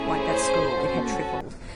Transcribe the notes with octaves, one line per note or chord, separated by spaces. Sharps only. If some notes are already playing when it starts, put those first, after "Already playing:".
Already playing: A3 C#4 E4 G#4
C5
C#4 F#4 A4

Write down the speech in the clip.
like that school, it had tripled.